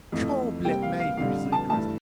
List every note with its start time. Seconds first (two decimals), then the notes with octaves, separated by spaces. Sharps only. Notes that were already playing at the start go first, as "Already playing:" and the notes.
0.12 F2 E3 A3
0.65 C3 G3 A#3 G5
0.82 F5
1.00 F5
1.17 F2 D3 G3 F5
1.52 A5
1.70 G2 E3 A3 A5